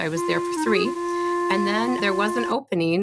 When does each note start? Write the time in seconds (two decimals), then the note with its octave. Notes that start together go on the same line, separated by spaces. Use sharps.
0.16 F4
0.56 D#4
0.66 F4
0.75 G#4
0.85 F4
0.96 F4
1.74 F4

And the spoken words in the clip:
I was there for three, and then there was an opening.